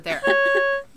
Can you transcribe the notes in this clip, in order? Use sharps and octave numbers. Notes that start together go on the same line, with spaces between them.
C#5